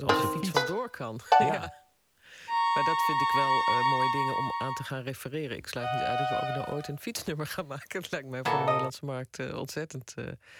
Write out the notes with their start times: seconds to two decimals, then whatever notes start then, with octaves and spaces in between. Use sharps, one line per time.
0.09 D#3 C4
0.57 B4
1.32 D5 F#5 A5
2.49 A#5 C#6
5.79 D#5 F#5
8.45 A#2 E3 F#3 B3 A4
8.68 D#5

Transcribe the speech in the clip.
als de ze fiets fietst? vandoor kan? ja. Maar dat vind ik wel uh, mooie dingen om aan te gaan refereren. Ik sluit niet uit dat we ook nou ooit een fietsnummer gaan maken. Dat lijkt mij voor de Nederlandse markt uh, ontzettend uh,